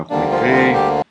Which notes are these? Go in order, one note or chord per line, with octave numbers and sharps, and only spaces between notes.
D2 D3 G3 A#3 D4
F3 F4
E4
F3 F4
G3 G4